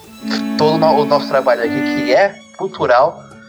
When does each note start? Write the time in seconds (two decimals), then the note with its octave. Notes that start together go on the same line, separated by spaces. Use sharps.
0.22 A3 C#4
1.61 B3 D4